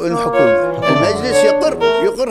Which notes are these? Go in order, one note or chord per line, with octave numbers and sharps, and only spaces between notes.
A#3
F4 C#5
E3
A3 D5
D3
D4 C#5
E2
A3 A#4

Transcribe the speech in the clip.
الحكومة حكومة المجلس يقر يقر